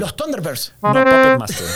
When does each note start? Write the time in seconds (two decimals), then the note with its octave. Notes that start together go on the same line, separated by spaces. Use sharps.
0.84 G#3
0.94 C4
1.04 C4